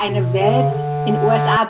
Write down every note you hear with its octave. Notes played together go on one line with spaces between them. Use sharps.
B2
C#3
D3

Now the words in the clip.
eine Welt, in USA,